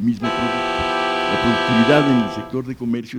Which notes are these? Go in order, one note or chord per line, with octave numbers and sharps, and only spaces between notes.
F3 B3 E4 G4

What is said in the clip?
mismo producto. La productividad en el sector de comercio